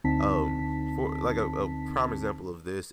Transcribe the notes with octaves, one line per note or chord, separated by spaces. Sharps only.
D2 D3 C4 D#4 A5 B6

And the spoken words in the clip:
Um, for like a, a prime example of this